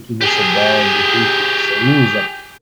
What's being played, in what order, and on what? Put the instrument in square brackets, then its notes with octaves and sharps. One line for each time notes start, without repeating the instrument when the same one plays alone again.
[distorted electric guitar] G4 G#4